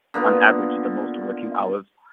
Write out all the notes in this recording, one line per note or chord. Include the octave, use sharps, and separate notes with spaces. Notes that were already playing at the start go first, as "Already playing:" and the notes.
D3 A#3 B3 F4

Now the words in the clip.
on average, the most working hours